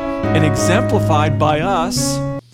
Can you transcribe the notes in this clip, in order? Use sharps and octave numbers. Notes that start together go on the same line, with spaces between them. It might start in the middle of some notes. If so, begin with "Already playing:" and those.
Already playing: C#4 E4
G#2 D#4 F#4
G#2 D#4
G#2
C#3
B3
C#3 C#4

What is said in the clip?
and exemplified by us